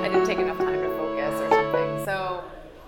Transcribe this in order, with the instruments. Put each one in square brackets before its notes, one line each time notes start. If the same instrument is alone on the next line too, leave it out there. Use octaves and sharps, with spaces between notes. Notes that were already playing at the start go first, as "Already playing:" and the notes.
Already playing: [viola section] F#3 A3 E4 C#5
[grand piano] F#4
F#4
[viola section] A3 E4 C#5 [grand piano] F#4
[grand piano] A4
B4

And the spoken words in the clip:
I didn't take enough time to focus or something. So.